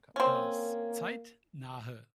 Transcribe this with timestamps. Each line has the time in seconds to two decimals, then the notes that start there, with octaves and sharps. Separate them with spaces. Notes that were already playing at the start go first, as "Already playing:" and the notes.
0.16 A#3 C4 C#4